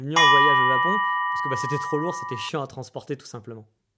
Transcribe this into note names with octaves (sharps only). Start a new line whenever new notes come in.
G#5 B5 D6 A#6 C7 F#7